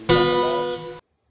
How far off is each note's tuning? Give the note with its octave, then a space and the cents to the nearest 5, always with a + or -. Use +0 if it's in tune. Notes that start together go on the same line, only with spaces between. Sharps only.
B3 -10 F4 +40 B5 +0